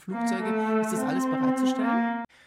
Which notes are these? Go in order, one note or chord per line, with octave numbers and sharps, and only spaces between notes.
A#3
A3
C4
A#3